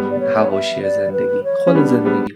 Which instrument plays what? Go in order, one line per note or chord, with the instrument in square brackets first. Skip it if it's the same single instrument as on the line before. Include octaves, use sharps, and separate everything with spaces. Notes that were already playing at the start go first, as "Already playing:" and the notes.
Already playing: [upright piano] G3 B3
[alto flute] D5
C#5
E5
D5
B4
C#5
[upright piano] C#4
[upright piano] G3 B3 [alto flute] D4
[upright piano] G3 B3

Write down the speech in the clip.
هواشی زندگی. خود زندگی.